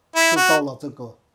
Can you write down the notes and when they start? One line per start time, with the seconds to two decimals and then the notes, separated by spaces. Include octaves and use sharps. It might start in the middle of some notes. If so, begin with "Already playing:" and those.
0.16 E4
0.36 F#4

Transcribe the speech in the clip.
就到了这个